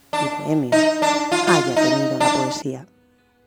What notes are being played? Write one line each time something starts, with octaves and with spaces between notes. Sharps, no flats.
D4
D#4
D4
F4
F4
D#4
D4